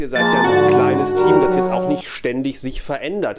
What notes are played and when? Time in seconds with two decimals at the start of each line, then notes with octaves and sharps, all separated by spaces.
0.16 F3 G#3 A#3 A6
0.44 G#2 D3 F#4
1.17 D#2 G3 A#4
1.47 F#3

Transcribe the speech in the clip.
Ihr seid ja ein kleines Team, das jetzt auch nicht ständig sich verändert.